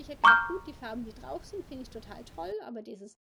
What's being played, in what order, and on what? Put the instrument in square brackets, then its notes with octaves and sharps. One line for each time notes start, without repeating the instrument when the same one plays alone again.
[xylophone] A#5 C#6 D6 F6 G6